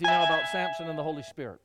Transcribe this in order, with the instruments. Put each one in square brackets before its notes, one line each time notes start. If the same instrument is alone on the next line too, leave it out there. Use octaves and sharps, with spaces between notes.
[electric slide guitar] E5 G#5